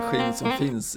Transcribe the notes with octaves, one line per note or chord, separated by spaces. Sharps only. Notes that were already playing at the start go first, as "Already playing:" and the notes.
Already playing: A#3
C4
A#3
C4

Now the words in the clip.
skinn som finns